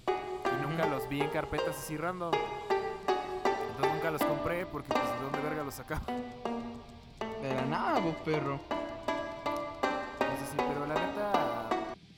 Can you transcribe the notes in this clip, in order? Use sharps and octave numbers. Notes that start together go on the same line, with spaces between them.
F#4 G#4
F4 G4
G4 A4
G#4 A#4
A#4 C5
G#4 A#4
G4 A4
F#4 G#4
G4 A4
G4 A4
D4 E4
D#4
C4 D4
C4
B3
A#3
A3
A3
A#3
D4 E4
D#4 F4
D4 E4
D4 E4
D4 E4
C4 D4
C#4 D#4
B3 C#4
C#4 D#4
D4 E4
E4 F#4